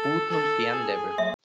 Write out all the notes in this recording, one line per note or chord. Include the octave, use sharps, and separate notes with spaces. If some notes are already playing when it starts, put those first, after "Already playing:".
Already playing: A4
A4
G#4
E5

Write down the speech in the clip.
guten und fairen Level.